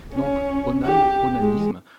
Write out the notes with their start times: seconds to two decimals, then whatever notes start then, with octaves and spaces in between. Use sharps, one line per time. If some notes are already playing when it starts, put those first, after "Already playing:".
0.12 C#4
0.84 G4
1.39 G#3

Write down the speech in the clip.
Donc onan, onanisme,